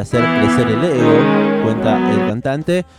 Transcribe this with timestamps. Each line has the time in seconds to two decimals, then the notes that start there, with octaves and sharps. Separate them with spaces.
0.14 E3 B3 E4
0.96 D#3 G#3 C#4 D#4
1.78 F#3 B3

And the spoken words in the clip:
hacer crecer el ego, cuenta el cantante.